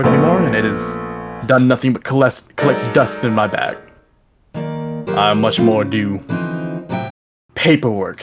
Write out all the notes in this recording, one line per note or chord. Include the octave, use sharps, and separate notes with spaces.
A#1 A3 B3
F#3 G#3 D#4 A4 A#4 D5
D#3 A#3 D5
D#3 F#3 G4 A#4 C5
G3 A3 C4 F4
C#3
D3 E3 F3 C4 D#4
A2 C3 F#3 A4 E5 G5